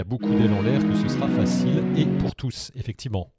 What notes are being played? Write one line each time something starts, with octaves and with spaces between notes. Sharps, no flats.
E3 G#3 D#4 A#4
E3 G#3 D#4
C#3 F#3 B3 D#4
E2 B2 F#3
D#2 C#3 F#3